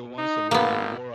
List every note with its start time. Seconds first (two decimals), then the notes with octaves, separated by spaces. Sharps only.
0.18 D#4
0.51 G#1 A#3 B3